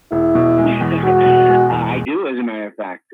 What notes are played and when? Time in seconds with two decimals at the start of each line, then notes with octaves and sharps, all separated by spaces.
0.12 E1 E4
0.35 B2
0.58 G#3
0.80 E2
1.03 E1 F#4
1.26 B2
1.49 G#3
1.72 E2